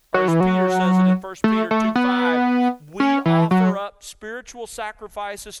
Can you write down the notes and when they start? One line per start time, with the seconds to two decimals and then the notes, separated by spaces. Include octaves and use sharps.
0.14 F#3
0.28 E3
0.40 F#3
1.44 A3
1.71 A3
1.95 B3
3.00 C#4
3.26 E3
3.51 F#3